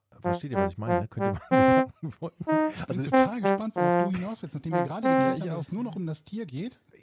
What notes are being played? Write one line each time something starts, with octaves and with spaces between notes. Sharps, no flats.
F3
G3
F3
G3
C4
D#4
C4
G3
F3
F3
C4